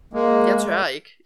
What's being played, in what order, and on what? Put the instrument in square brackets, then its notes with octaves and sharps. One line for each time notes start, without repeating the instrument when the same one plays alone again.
[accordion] G#3 A#3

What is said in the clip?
jeg tør ikke.